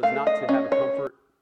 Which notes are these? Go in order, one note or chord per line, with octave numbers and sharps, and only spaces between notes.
A3 F5
D#5
C#4 D#5
C#5